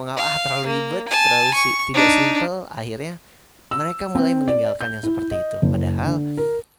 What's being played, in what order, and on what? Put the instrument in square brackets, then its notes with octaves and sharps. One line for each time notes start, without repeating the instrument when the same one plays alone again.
[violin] F5
A#3
G#5 A5
C#6
D4 D#4
[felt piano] E6
C4
D5
G6
E4
D#5
F#1
D3
A#4